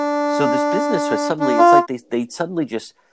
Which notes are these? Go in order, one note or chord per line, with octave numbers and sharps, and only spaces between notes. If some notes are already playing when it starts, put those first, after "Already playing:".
Already playing: D4
D4
F4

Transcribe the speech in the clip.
So this business was suddenly it's like they they suddenly just